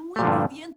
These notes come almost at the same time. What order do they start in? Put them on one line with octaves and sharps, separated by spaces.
A3 A#2 F3 D3 G2